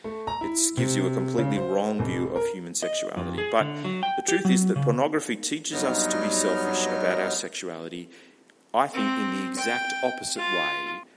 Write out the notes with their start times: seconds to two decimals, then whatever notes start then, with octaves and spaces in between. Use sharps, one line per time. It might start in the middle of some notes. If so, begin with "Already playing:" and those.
0.04 A3
0.27 A#5
0.41 E4
0.77 C3
1.38 C#3
1.56 C5
1.99 F1
2.36 A#4
2.82 D#5
3.16 F2
3.38 G#4
3.60 D3
3.85 F#3
4.03 G5
4.28 G4
4.45 F#3
4.76 C#3
5.72 G2 F#3 B3 D#4 F6
8.94 C4
9.59 G5
10.36 F4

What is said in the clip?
It gives you a completely wrong view of human sexuality. But the truth is that pornography teaches us to be selfish about our sexuality I think, in the exact opposite way